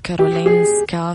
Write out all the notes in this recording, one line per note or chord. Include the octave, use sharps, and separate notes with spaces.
G4
G#4